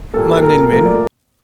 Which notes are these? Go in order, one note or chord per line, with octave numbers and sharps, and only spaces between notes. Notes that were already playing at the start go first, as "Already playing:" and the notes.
A#2 G3 A#3 A4
A#4
A#2 F3 A3 A#4
D5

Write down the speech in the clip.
mannin minn